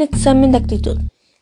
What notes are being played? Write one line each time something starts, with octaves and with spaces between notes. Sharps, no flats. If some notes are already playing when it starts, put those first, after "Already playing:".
D1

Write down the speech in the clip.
examen de actitud.